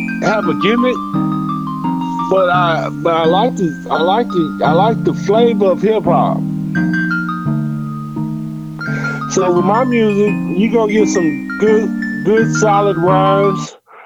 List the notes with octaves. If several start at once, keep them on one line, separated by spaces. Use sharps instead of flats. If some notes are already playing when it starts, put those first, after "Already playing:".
Already playing: F3 A3 C4 D#4 D7 D#7
G6
F6
G3 D4 D#6
D6
C6
D6
D#3 G3 C4 D#4 D#6
D#6
D6
C6
F3 C4 D#4 A#5
A#5
D6
D#6
D3 A3 D4 F6
F3 C4 D#4 G6
G3 D4 F6
D#6
D3 F3 A3 D4 F6
G3 A#3 D4
D#3 G3 C4 D#4
F3 A#3 D#4 G6
G6
F6
D#6
D3 A3 D#4
D#3 A3 D#4
F6
D3 A3 C4 G6
F6
D#6
D6
D3 G3 D4 C6
A6
A6
D#7
F3 C4 D#4 D#7
C7
G3 C4 D#4 D7
A#6
F6
G3 A#3 D4 A6
A6
D#3 A#3 D#4 G6
F6
D#6
D#3 A#3 D4 C6
C6
D6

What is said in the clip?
have a gimmick, but I but I like the I like the I like the flavor of hip hop. So with my music, you gonna get some good good solid rhymes,